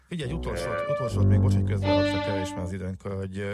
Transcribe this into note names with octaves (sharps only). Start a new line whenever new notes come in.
B1
D5
G1
D4